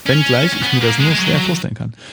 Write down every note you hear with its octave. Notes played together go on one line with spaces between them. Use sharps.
C#4
C#4
B3
A#3
G#3
G#3
F#3
F#3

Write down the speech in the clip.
Wenngleich ich mir das nur schwer vorstellen kann.